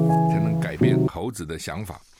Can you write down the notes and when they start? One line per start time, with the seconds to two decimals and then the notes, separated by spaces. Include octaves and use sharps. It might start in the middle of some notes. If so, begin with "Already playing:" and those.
Already playing: C#3 E3
0.09 G#5
0.81 C3 D#3 F#3